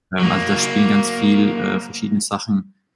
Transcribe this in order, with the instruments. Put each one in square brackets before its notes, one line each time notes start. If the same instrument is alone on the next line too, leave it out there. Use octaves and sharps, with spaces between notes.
[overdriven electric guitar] F#3 A#3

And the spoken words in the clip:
Ähm, also da spielen ganz viel äh, verschiedene Sachen